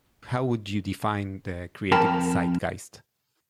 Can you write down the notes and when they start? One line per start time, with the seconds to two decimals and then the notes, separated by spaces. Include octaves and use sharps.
1.92 F2 A#4 G5 A5 B5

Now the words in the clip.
How would you define the creative zeitgeist?